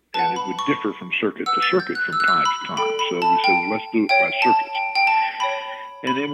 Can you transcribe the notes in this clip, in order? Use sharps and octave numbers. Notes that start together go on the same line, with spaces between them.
B4 F#5 A5
B5
C#6
B4 F#5 E6
A6
G6
F#6
E6
F#6
E6
B5
A4 D5 G5 B5
B5
A5
G5
C#5 E5 G5
A5
G5
G5
A5
C#5 G5 B5
B5